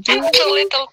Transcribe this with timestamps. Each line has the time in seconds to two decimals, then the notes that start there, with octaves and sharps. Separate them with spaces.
0.10 G4
0.22 E5
0.33 B4
0.44 G4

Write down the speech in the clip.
itu, Too little